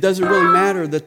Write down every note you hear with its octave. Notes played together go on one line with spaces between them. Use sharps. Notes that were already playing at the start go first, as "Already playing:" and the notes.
D#4
C5
C#5
E4
D4